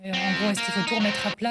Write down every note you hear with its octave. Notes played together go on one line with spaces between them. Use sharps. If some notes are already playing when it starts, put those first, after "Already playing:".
F2 C4
A#3
D#4
F#3 C4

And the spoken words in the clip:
En gros, est-ce qu'il faut tout remettre à plat?